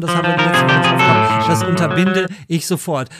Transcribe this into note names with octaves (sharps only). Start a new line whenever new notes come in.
F3
F3
F3 A#4
C3 G#4
F3 G4
C3 G#4
F#3 A4
A2
A2
A2
F#3
A2
F#3
F#3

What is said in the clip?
Das haben wir die letzten Wochen so oft gehabt. Ja, das unterbinde ich sofort.